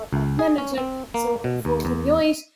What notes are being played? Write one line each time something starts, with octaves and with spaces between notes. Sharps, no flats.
C#2
G#4
C#4
C4
A#3
B2
D#2
E2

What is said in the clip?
account manager, sou, vou a reuniões,